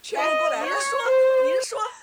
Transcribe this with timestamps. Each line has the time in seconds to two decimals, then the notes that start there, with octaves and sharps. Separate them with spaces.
0.18 D#5
0.64 C#5
1.08 C5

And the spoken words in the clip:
全部过来了。您说，您说，